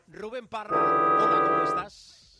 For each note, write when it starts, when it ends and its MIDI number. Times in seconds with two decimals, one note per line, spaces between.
0.70 1.80 37
0.70 1.80 50
0.70 1.80 52
0.70 1.80 64
0.70 1.80 67
0.70 1.80 87